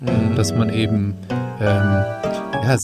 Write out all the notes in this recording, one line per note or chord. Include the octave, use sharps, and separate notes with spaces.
E2 G2 B2 F3 F#3 A3 E5
B2 G#4 A#4 C5 F#5
A2 E4 G4 D5 G5 F#6
G3 A#3 C#4 A4 D#5
C#3 G#5 G#6